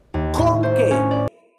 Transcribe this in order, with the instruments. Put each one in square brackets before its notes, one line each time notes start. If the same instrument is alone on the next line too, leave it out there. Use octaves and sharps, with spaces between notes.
[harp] D#2
A2
C5
C#4
D5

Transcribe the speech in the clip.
¿con qué?